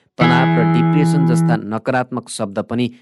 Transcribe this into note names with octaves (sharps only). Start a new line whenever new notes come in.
E3 G#4